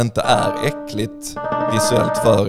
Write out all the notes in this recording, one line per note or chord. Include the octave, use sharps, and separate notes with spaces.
D4
D#4
D4
D4
D#4
D4
D#4
D4
D#4
D4
D#4
D4
D#4
D4
D#4